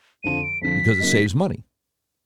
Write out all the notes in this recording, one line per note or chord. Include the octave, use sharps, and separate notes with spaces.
F2 D3 F3 D#7
D7
F2 D3 F3 B6
C#3 F#3 A#3 D#4